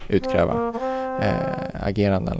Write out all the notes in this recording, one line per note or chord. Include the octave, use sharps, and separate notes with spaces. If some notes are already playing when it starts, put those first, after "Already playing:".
C4
A#3
A#3
C4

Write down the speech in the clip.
utkräva eh, ageranden